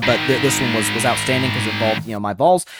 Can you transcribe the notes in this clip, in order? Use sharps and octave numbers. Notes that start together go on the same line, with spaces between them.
G#2 D#3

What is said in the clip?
but th- this one was was outstanding because involved you know my Vols.